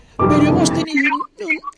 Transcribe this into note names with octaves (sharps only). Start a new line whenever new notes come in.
F#1 F2 C3 D#3 G3 D6
G1 F2 C#3 E3